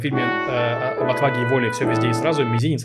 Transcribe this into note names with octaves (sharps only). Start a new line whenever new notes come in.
A2 G#3 D4 F#4
A4
B2 A3 E4 G#4 B4 D5
A2 E3 G#3 B3 D4 A4
A4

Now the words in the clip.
фильме э, об отваге и воле «Все везде и сразу». Мизинец—